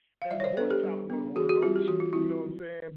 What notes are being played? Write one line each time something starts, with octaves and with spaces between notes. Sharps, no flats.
F5
G3 D5 E5
C#5
C5 D5
B3 D4 A4 B4
G4 A4
G3
B3 D4
E3 F#4 G#4
F#4 G#4
G3 C4 F4 G4
G4
E3 F#4
F4
G3 C4 E4 F#4
F#3